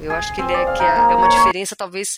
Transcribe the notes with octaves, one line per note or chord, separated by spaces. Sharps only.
G#4
C4
D5
F5
D#4
A#3
A#5
C#5
C#5